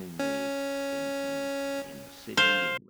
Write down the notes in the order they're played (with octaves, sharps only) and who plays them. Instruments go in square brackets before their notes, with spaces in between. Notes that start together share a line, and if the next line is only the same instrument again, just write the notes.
[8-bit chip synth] C#4
[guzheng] C5 F5